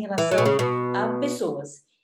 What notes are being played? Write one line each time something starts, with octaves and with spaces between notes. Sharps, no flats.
E3
F#3
B2
C#3
B2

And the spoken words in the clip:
relação a pessoas.